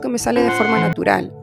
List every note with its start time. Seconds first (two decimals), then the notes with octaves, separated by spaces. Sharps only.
0.36 C#4 F4 C5
0.48 F#5 C6
0.76 E3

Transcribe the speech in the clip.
que me sale de forma natural,